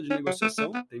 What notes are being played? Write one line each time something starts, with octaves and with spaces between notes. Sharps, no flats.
C#4
F#3
A3
A3
B3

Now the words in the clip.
de negociação. Tem